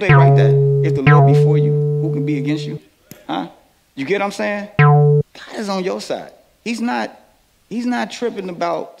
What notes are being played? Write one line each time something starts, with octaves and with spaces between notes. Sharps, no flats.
D3
C#3
D3
C#3
D3
D3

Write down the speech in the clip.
they write that? If the Lord be for you, who can be against you? Huh? You get what I'm saying? God is on your side. He's not, he's not tripping about